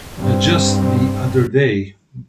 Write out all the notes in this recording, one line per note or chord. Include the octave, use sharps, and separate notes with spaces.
G2 C4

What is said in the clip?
Uh, just the other day,